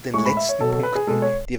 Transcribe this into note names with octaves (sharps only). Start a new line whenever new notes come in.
A2 G#3 C#6
B5
E5
C#5
B2 F#3 A4
A4
B4
G#4
B2 G#3 A4
C#5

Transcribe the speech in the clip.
den letzten Punkten, die